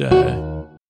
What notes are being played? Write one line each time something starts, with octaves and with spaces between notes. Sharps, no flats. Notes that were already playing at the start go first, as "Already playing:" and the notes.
D#2 F#4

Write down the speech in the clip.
Uh,